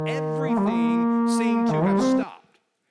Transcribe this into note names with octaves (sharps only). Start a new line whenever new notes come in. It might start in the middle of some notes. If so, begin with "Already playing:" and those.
Already playing: D#3
A#3
G3
A#3
D#3
G3
C4